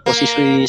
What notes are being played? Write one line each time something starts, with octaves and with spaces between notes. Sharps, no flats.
A#3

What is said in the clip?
posisi